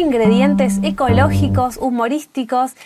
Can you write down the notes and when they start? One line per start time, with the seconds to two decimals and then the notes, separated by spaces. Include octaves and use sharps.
0.25 G3
1.09 F#1 G2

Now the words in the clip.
ingredientes ecológicos, humorísticos